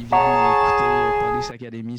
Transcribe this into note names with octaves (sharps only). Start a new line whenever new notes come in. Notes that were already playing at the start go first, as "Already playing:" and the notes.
G#4 C#5 F#5 A5 A#5